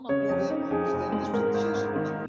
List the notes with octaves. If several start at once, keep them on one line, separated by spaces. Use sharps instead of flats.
C#3 C#5
F2
D#4
F2 G#4
F1
G#3
G#2 A#4
G#1
G#1
D#3